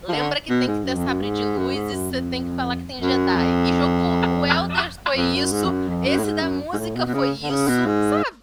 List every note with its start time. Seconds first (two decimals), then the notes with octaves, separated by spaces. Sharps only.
0.09 F3
0.13 D3
0.49 B2
0.67 G#2
0.84 F#2
0.96 F2
1.07 F#2
1.21 G#2
1.57 F#2
1.75 G#2
1.93 F#2
2.11 F2
3.01 F#2
3.36 F2
5.16 F2
5.35 F#2
5.51 G#2
5.65 F2
5.71 F#2
5.89 F2
6.06 F#2
6.19 A2
6.24 G#2
6.42 F#2
6.73 G#2
6.77 A2
6.96 B2
7.07 B2
7.14 C#3
7.43 D3
7.50 C#3
7.68 B2
7.86 G#2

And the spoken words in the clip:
Lembra que tem que ter sabre de luz e você tem que falar que tem Jedi. E jogou. O Elders foi isso, esse da música foi isso, sabe?